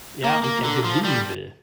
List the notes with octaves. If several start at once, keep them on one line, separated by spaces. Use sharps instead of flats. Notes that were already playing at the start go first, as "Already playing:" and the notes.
A#3
A#3
D3
F3
G3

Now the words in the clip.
Ja, und der gewinnen will.